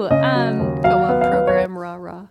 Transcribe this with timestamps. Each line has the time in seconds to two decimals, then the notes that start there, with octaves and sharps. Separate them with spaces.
0.10 C#3 D#5
0.35 F#3
0.60 D#2
0.84 F#3 F5
1.09 B3
1.21 F5
1.33 B3
1.47 C#5